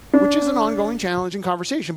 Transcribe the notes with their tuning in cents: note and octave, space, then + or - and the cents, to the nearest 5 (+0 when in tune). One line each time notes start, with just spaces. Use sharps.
D4 -30